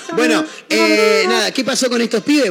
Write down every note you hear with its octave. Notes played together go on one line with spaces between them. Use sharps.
E4
D#4
D#4
E4
D#4
A4
F#4